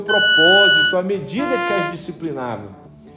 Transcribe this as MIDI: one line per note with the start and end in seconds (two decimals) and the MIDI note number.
0.11 0.93 90
1.40 1.92 65